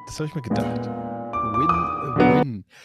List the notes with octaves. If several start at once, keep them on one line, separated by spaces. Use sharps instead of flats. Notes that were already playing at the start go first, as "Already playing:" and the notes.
Already playing: B5
A#2 G#3 B3
D6
D6
D#6
D6
D3 F#3 B3